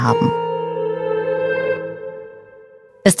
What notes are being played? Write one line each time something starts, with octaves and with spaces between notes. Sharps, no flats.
E3 A#4